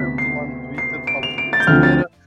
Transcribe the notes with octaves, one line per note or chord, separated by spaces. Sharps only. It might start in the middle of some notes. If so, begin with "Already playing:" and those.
Already playing: D2 C3 B3 B6
C7
C7
D7
F7
D7
A6
G6
D2 D3 F3 C4 F6
A6